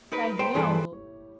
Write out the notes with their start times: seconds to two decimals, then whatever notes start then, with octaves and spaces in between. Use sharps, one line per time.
0.12 D#4 A#4 B4
0.39 C5 G5 A#5
0.55 G2 E3 G#4 A4 B4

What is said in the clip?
tá entendendo?